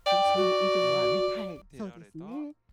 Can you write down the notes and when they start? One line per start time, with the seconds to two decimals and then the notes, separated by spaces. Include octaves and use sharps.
0.06 D5 G5
0.37 F#4